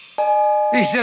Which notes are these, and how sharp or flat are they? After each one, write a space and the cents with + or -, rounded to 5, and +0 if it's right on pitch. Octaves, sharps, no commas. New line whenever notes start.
D#5 -45 G#5 +20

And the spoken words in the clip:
Y se